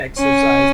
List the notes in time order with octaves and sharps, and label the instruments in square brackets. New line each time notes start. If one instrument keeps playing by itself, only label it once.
[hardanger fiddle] C#4